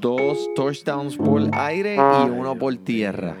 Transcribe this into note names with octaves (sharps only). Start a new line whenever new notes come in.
F4 G#4 C#7
D4
G#2 D3 A3
A5 C#7
C#3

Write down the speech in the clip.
Dos touchdowns por aire y Ay, uno Dios por mío, tierra.